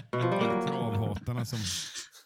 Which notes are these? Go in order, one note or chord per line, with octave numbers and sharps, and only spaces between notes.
B2
F3
G3
A#3
F#3